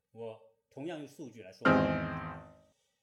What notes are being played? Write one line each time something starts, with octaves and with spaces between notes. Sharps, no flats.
G#1 E2 G#3 C4 F6